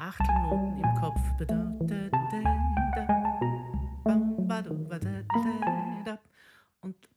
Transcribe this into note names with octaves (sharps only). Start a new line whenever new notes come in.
C2 A5
G#5
A5
G3
A#2 G#5
C2
A3
E3
C3 A5
D2 G#5
C#2 G5
F#5
G#3 G#5
A5
B2 A#5
C#2
A3
F#3
D#3
G#2
A#5
A#3 B5
G#5
F3 A5